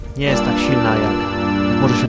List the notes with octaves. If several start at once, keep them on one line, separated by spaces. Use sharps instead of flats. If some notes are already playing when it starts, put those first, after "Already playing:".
G2 A#2 D4 D5 E6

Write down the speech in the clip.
nie jest tak silna, jak, jak może się